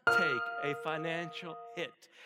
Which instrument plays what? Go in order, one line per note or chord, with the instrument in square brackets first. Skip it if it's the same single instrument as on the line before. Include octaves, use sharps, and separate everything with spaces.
[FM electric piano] A#4 F5 D#6 [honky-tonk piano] F6